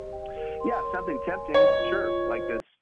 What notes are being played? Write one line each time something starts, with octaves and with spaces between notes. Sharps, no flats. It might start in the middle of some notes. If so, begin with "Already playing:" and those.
Already playing: G4 C5 D#5
G5
A#4
C6
C#5
C#5
G#5
C#5 D#5
F4
F4
C5